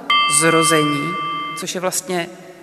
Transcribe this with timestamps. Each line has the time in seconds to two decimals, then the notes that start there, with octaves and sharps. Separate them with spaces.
0.10 D6 C7 G7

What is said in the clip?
zrození, což je vlastně